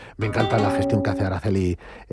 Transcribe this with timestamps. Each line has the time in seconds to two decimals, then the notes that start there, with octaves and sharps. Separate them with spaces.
0.21 B2
0.34 B2
0.40 G4
0.50 B2
0.58 C#4
0.64 B2